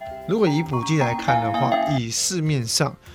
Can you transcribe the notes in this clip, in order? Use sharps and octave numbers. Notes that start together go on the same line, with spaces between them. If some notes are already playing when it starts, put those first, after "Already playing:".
Already playing: E5 G5
G4
G4
C#4 G5 A#5
C#4
A#5 C#6
C#4
A#3 G5 A#5
E4
F5 G#5
E4
A#3 F5 G#5
C#4 E5 G5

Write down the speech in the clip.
如果以补剂来看的话，以市面上